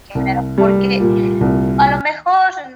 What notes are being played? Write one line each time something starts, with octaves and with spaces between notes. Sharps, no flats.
C2
G3
A#2
C2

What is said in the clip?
género, porque a lo mejor